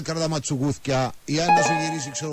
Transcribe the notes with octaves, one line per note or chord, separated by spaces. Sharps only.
G#5
D5
G#5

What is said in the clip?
κρατά ματσουκούθια, ή αν να σου γυρίσει, ξέρω